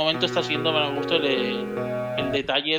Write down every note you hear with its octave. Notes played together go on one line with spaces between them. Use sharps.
B2 F#4
B2 G#4
C#4 A#4
B4
G#3
B2 D#5
B2 E5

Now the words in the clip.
momento está siendo, para mi gusto, el, el detalle